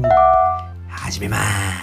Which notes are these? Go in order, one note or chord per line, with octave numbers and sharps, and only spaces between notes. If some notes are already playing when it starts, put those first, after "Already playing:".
E5
F#5
D6